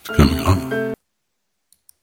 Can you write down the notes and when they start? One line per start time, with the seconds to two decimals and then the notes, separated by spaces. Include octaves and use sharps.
0.09 A3 F6
0.24 C3
0.41 C3
0.56 C3
0.71 A3 G6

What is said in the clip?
quand même grave.